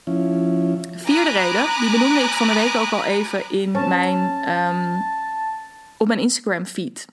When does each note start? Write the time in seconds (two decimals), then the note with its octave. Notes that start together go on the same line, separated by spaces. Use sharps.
0.07 F3 C#4 E4
1.05 G#5 A#5 B5 D6 D#6 F#6
3.75 C#4 A5